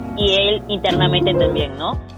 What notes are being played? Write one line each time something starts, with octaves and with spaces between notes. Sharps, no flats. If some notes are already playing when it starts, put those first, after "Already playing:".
Already playing: C2 A#2
D2 D3 F4
F4
C5
A#4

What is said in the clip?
y él internamente también, ¿no?